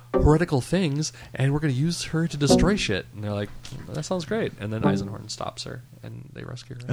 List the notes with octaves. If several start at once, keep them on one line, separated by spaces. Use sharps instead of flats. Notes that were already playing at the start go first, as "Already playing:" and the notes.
F#3 C4 G4 D5
D2 C3 F#3 B3
D3 G3 D4 G4